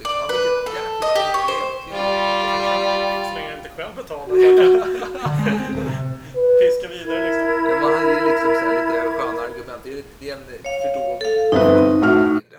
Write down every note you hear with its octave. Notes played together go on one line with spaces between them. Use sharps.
D5
B4
A4
D#5
G4
C#5
C5
G3 F4 D5
F#4
D3
G#3
C4
D1
C3
B4
E4 A#4 G#6
C#5 F5
A4 F5
G1 C4 D#4 B4
A2 F#4 F6